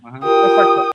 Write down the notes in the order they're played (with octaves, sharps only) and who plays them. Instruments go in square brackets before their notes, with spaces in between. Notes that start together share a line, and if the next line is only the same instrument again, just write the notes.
[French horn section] F4 G4 A#4 [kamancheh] G5 D#6